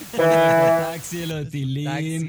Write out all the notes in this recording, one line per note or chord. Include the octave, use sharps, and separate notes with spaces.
E3